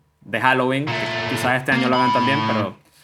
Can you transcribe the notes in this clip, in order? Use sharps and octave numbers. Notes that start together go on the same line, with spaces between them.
A#2 A3
A#3
A2 B5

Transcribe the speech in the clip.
de Halloween, que quizás este año lo hagan también, pero